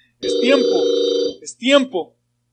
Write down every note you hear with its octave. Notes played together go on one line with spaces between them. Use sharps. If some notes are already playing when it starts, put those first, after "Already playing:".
D4 F#4 G4 A#4 B4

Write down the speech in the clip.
es tiempo, es tiempo,